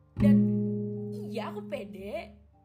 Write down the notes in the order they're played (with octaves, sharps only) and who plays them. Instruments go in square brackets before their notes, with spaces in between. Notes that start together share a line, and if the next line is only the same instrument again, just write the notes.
[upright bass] A#2 G#3